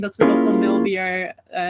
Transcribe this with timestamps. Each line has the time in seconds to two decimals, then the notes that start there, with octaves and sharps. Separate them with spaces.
0.21 A#3 C#4 E4 F4 G#4 A#4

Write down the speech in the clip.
dat we dat dan wel weer